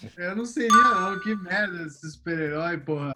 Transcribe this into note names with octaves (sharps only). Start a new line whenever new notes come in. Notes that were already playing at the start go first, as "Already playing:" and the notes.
D6 F#6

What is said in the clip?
Eu não seria, não. Que merda esse super-herói, porra.